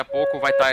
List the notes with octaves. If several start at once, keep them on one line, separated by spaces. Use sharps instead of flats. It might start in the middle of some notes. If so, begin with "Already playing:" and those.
C#5
C#5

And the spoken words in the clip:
a pouco vai estar